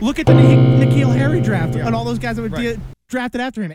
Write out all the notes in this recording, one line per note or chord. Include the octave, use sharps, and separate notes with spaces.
A#1 C3 E4 C5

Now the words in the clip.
Look at the Nik- N'Keal Harry draft Yeah. and all those guys that were Right. di- drafted after him.